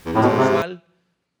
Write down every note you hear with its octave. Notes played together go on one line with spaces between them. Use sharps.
E2
F2 A2
G#2 B2
C3